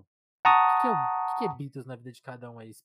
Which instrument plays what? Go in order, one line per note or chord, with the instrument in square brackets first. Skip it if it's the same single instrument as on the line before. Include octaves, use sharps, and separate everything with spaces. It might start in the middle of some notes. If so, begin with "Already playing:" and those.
[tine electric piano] F#5 A5 A#5 C#6 D#6